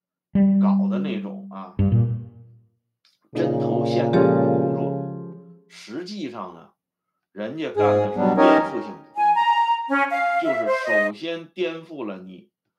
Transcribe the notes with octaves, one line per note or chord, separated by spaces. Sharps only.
G3
G2
A#2
A#2 C#3 D#4
F3 G#3 C#4 G4 A4 C#5
G#2 G#4
B2 F#3 G3 B3 D4
C#4 D#4 G4 A#4 C#5 D#5
G#5
A#5
C#4
F5
E5
C5
D#5